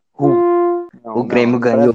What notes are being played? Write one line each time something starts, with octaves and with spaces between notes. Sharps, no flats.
F4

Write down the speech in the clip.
Uh, Não, O Grêmio ganhou.